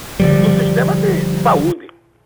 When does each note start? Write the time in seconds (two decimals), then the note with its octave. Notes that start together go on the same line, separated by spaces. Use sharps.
0.20 D3 F3 G3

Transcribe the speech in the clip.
do sistema de, de saúde.